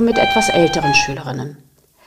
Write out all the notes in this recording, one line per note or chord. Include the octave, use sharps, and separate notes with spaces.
G5
G#5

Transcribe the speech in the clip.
mit etwas älteren Schülerinnen.